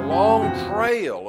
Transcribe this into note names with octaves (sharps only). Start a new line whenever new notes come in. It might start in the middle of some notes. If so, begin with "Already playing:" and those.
Already playing: F#2 C#3 F3 G#3 G#4
G4
E2 C3 F3 F#4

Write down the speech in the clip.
long trail